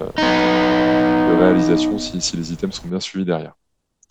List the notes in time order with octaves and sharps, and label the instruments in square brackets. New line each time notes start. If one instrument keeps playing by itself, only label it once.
[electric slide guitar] B3 D#4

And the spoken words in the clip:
en termes de, de réalisation si, si, les items sont bien suivis derrière.